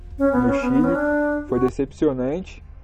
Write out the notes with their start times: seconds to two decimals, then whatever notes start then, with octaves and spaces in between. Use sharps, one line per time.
0.19 C#4
0.32 B3
0.47 C#4
0.61 B3
0.73 B3
0.84 C#4
0.95 D4
1.49 F#4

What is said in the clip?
no Chile. Foi decepcionante.